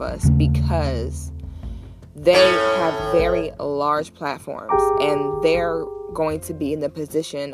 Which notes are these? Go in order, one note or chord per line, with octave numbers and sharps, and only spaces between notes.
D#2 C#3 A3
A2 C#4
G4 G#4 G5 A#5 D6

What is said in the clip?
us because they have very large platforms and they're going to be in the position